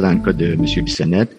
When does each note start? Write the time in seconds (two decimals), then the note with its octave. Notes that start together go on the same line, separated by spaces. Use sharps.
0.14 G1 A3
0.37 G2 D3
0.59 G1 D4